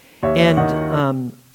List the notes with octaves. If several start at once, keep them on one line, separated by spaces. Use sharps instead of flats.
D#2 C#5 E5
D#3 D#5 F#5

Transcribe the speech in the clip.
And um,